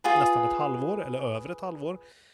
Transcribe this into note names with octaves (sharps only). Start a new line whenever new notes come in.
F4 G#4 B4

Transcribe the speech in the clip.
nästan ett halvår eller över ett halvår.